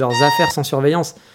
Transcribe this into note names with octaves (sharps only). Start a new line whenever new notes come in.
A#5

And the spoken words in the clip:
leurs affaires sans surveillance,